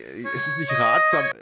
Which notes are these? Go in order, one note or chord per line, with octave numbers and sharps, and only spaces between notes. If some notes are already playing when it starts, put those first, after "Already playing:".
C#5
D#5
C#5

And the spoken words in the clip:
Es ist nicht ratsam.